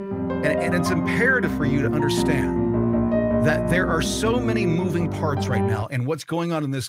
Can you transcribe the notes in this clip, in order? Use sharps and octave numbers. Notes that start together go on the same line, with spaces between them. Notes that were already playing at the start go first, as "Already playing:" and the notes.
Already playing: G3
F2
G3 C5
D#5
G3
F5
F2 D#6
F2 C6
G3
G3
C2
A#2
A#2
F3 A#5
C2
F3
A#2
A#1
A#1
A#1 D#5
A#1
F3
C2
C2
C2
A#2
A#2
G3
G2
G1
G2
G2 G5
G3